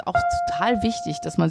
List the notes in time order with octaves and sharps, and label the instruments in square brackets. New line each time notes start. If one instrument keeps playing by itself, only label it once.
[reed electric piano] F5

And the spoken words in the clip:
es auch total wichtig, dass man